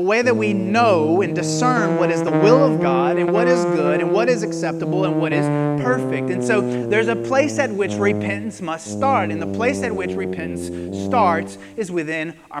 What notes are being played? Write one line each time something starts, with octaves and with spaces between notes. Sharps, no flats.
A2
A2
D#3
E3
D#3
F3
F3
F3
E3
D#3
D3
C3
B2
A#2
A2
G#2
G#2
G2
F#2
F2
G2